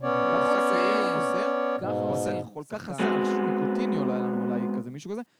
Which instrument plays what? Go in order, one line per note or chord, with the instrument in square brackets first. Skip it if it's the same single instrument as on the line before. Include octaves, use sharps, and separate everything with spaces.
[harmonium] B3 C#4 C#5 D5
G#2 B2
[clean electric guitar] G#3 B3 C4 F#4